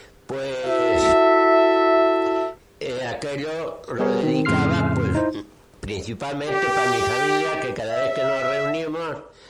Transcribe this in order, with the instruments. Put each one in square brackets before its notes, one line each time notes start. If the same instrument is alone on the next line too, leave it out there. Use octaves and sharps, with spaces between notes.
[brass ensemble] E4 F#4 A4 E5
[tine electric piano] G3 B3 G#4 A#4 C#5
D#3 C4
F2 A2 C#3 C6 F6 C7
D#4 E4 C5
[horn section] G4
E5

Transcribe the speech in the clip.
pues eh, aquello lo dedicaba pues principalmente para mi familia, que cada vez que nos reunimos,